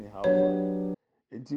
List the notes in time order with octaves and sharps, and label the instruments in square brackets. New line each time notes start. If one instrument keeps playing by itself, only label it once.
[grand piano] F#3 B3 D4 G4 B4 [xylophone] C#5